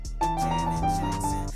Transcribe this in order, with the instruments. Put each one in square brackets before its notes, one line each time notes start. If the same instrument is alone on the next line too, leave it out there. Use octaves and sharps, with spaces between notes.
[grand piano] E3 A5
E2 G5
A#5
E2 A5
G2 G5
G2 A#5
D3 A5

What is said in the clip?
Janet Jackson.